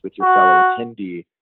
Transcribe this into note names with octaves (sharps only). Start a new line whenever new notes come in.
F#4